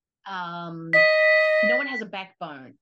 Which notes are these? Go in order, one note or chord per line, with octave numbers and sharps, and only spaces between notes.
D#5 B6